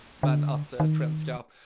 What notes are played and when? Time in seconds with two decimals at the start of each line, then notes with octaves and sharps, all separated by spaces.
0.23 D3
0.80 D#3